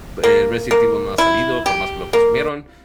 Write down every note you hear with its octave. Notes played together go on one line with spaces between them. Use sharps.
A#3
A#3
E4
G4
A#3